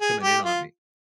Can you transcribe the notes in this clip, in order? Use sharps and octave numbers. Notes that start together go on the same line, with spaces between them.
G#4
G4
F4